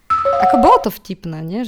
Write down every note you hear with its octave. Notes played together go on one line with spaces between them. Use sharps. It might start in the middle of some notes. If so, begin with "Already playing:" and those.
E6
D#6
C#5
F5
F#5